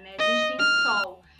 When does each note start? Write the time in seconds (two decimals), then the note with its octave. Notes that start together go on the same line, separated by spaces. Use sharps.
0.19 D#5
0.59 F6